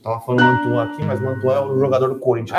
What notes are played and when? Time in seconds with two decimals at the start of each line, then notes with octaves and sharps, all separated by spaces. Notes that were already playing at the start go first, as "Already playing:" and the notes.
0.38 D4 A#5 F#6
1.02 G#2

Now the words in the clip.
Tava falando Mantua aqui, mas Mantua é o jogador do Corinthians.